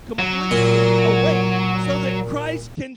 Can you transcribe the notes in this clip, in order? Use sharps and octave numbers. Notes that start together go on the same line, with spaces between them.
F#3
A#2